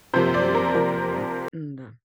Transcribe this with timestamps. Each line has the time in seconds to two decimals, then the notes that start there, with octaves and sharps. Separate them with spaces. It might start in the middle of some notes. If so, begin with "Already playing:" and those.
0.13 C3 F3 A#3 C5
0.34 D5
0.55 A#4
0.74 C3 F3 A#3